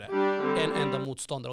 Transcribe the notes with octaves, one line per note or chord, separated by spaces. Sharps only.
G3 D4 G4
D3 G3 C4
G3 C4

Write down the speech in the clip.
det. En enda motståndare.